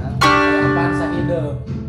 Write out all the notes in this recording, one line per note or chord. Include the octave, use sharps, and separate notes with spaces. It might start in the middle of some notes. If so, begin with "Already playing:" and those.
D4 G4 C#6 F6